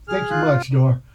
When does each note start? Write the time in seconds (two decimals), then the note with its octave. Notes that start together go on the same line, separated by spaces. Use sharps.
0.08 G#4 F6
0.30 F4 F#6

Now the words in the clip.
Thank you much, Dor.